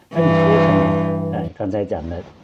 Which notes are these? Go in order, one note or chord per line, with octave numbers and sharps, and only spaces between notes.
G2 E3